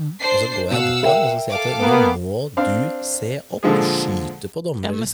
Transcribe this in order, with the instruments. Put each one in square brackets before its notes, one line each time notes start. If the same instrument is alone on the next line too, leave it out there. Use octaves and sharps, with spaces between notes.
[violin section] D4 C5 C7
[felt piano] B2 [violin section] F5 F#5 E6
[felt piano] A#4 E5 G5
[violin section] A4 F5 D6
[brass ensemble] A#3 B3
[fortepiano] C4 D4 F5
A#2 D3 F3 G#3 G#4